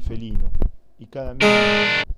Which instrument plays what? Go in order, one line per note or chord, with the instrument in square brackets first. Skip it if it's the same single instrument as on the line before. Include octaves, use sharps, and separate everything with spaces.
[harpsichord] G#3 [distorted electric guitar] D4 A#4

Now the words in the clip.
felino y cada miembro